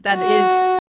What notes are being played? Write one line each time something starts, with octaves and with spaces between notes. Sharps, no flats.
F#4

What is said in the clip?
That is,